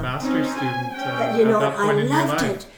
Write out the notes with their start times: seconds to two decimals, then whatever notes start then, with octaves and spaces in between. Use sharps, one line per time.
0.22 C4 C#4 D#4
0.57 G#5
0.93 C#4 G5
1.32 G#3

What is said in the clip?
master's student uh, But you know, I point in your loved it.